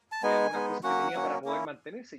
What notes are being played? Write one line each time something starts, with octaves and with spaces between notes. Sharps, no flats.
A5
G#3 B3 D#4 G#5
G#3 B3 D#4
F#3 A#3 C#4 F#4 F#5
F#3 A#3 C#4 F#4
A#3 C#4 E4